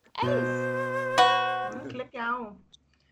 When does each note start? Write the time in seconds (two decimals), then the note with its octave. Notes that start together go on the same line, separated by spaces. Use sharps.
0.22 B2 C5
1.18 F#4 B4 F#5